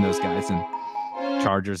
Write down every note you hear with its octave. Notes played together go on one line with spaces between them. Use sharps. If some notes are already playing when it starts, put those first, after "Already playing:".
Already playing: C4 E4 G#4
G#5
G#5
A#5
G#5
C#4 F4 C5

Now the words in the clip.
those guys and Chargers